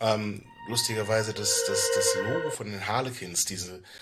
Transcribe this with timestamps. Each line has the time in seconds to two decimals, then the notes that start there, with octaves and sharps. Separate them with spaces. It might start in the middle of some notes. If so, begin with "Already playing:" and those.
0.41 A#5
1.30 A#4 C5 F#6 A#6